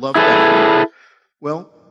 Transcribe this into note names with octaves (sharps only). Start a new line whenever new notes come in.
E4 G#4 A4 B4